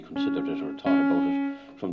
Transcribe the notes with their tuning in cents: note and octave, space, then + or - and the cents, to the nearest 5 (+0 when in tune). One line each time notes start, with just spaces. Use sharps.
C#4 +15
C#4 +5